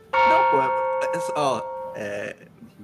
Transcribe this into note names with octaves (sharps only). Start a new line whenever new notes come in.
C5 A5 A#5 C#6 F6 C#7